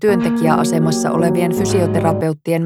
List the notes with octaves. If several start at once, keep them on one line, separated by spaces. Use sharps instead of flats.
A#3
F#3
G4
F#3
G#2
G3